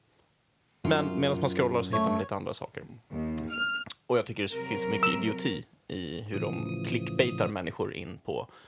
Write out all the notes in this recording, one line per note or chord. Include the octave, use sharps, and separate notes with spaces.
F#2 F4
A3 C#5
D#2
F6
C3 F#3 A#4
E6
A2 C#3 E3 F3 D#6